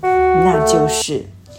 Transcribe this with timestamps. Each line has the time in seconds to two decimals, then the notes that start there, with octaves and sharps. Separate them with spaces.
0.03 F#4
0.53 A3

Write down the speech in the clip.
那就是